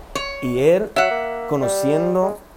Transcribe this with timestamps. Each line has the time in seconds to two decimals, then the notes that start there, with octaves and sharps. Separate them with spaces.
0.15 C#5
0.96 F#3 E5 F#5
1.11 A#3
1.62 G3
2.22 G#3